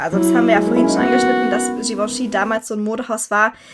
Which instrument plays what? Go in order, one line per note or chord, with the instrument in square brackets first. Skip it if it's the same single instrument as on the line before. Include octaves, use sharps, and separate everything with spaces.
[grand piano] F#3 [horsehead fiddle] E4
[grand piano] G#3
A#3
E4
C#4
D#4
[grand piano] B3 [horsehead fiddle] F#4
[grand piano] A#3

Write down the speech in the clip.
Also das haben wir ja vorhin schon angeschnitten, dass Givenchy damals so ein Modehaus war,